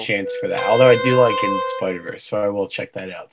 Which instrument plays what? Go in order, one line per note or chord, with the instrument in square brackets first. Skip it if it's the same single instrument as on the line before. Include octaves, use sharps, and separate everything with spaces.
[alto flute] B4
[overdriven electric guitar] C5